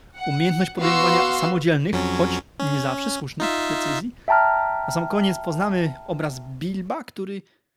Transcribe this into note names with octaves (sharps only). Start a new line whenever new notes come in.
F#5
B3 F#4 F5 C6 E6
F2 F#3 C#4
C#4
D#4 F4 E5
E5 G5 A5 A#5 F6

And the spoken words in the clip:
umiejętność podejmowania samodzielnych, choć nie zawsze słusznych decyzji. Na sam koniec poznamy obraz Bilba, który